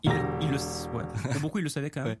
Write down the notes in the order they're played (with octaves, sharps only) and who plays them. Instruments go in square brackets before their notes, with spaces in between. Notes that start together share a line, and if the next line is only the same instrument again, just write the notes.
[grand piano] E1 D3 G4 A#5 A#6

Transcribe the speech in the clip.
Ils, ils le, ouais, pour beaucoup ils le savaient quand même.